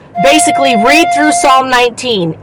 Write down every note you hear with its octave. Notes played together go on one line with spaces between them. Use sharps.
F5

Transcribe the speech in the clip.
basically read through Psalm 19.